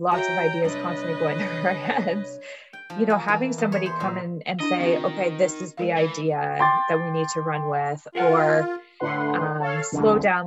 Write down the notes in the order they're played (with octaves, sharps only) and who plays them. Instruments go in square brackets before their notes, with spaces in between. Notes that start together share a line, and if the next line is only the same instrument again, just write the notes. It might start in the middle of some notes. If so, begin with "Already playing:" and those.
[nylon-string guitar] F#4 D#5 E5 [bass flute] C#5 [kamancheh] G5 A#5
[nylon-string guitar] C3 G3 D4 [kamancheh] B4 D#5
[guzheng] G5
F3
A#3
E3
E2
C#5
C5
A#2
[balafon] D4 E4 [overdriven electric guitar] D#5
[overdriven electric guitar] D#3 [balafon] C4 F4 G4
[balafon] G#3 A#4 F5
[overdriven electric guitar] E3
[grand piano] G5 C6 D6 A6
[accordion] F4 [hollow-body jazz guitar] G#4 A#4 F#5
[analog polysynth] A2 D3 B4 F#5 C6
A4 C#5 F5
C2 F2 D3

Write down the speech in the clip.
lots of ideas constantly going through our heads you know having somebody come in and say okay this is the idea that we need to run with or um, slow down